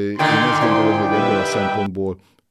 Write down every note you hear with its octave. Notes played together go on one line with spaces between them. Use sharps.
A#2 D3 D#3 G5 C6
F3 D4 E4
G3 B4 E5